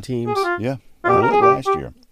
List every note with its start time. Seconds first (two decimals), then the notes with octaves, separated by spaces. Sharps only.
0.26 G#4
0.35 G4
0.44 F4
1.04 F4
1.09 G4
1.22 A#4
1.31 G#4
1.42 G4
1.67 G4